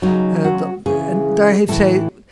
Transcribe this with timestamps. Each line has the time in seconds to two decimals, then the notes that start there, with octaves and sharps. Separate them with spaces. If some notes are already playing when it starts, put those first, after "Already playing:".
0.02 C#3 F#3 D#4
0.44 F#4
0.86 C#3 E3 G#4
1.68 A2 E3 A4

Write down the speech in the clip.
Uh, dat, en daar heeft zij,